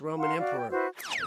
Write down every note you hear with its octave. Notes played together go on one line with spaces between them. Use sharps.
A#4 F5 F#5 C6
F#4 D5 F5
G5
E4 F#4 B4 C5